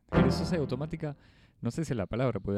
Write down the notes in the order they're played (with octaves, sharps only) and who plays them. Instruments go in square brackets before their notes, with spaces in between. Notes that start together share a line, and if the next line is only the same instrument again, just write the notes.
[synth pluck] A#1 E2 E3 F3 G3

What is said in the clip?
perezosa y automática, no sé si es la palabra, puede